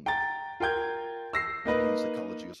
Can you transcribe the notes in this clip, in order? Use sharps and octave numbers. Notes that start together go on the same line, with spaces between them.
G5 A#5 A6
F4 A#4 G5 G6 G#6
E6 A#6 C7
A#3 D#4 B4 D#5